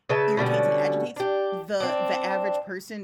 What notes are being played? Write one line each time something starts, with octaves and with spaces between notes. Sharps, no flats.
C#3 B4 E5 A5
B2 D3 G3 C#4
D4 G4
C4 D4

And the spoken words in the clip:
irritates and agitates the the average person